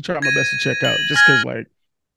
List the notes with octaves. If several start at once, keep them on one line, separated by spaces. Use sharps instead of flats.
G#6 A#6 D#7
F#7
G#5 F6 G#6 A#6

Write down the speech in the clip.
try my best to check out just because like